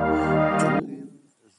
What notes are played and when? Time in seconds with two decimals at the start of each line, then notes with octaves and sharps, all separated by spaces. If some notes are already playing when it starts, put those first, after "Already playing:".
Already playing: D#2 D#3 G3 F5
0.33 D#5